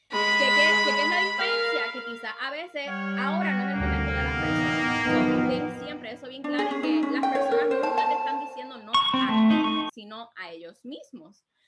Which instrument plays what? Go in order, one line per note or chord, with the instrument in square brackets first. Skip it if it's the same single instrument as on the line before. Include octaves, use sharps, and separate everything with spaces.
[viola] G#3 [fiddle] B5
[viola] A#4 F5
[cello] G3 [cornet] C#5 [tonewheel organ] F#5 G5 F6
[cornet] F#4
[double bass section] D2 C3 [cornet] A#3
[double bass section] E2 A2 [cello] B3 D#4
[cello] D#3 [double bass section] F3 F#3 B3
[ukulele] D4
G#4
C#4
D#4
C#4
G5
C#5
A#4
C5
A5
A5
[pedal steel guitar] C#6
C4
A3
D#4
C#6